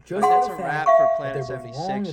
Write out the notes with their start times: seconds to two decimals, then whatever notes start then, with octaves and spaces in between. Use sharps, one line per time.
0.22 G#4 F#5 C6
0.86 E5 F5 C#6